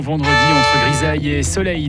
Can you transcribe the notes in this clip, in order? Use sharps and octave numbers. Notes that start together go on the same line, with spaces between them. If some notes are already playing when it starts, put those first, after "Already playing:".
A4 D5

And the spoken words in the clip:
Vendredi, entre grisaille et soleil.